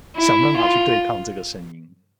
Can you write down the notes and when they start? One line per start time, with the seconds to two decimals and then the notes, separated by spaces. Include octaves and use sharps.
0.16 E4
0.57 F4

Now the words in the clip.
想办法去对抗这个声音。